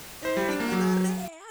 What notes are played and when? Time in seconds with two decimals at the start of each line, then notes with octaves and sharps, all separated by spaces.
0.25 C5
0.37 G3
0.48 D4
0.60 A#3
0.72 F#3